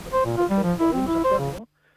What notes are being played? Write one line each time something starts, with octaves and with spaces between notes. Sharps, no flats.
C5
A#2
F4
G3
F3
E4
C4
E4
C5
C#3